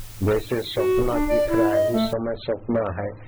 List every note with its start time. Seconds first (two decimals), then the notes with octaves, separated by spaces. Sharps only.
0.76 F#4
1.12 D4
1.29 D5
1.49 E4
1.71 D#5
1.92 A3